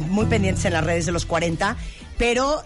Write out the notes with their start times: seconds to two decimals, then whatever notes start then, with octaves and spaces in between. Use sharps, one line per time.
0.21 F#2 B2 E3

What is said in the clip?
muy pendientes en las redes de los 40. Pero